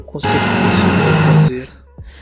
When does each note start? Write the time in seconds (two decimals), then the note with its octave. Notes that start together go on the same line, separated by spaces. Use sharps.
0.24 G#2 F#3 A#3 G#4
0.61 F#2 F3 G#3
0.99 G#2 D#3 F#3 A#4